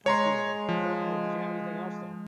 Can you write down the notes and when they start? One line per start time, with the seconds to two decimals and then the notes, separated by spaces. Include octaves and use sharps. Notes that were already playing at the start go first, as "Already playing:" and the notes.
0.06 G#3 C#5 A#5 C6
0.69 F3